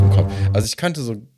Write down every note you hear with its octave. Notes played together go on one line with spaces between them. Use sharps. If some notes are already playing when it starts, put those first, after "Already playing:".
Already playing: G2